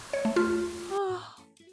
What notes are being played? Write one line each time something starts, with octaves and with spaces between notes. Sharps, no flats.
C#5
A3
F4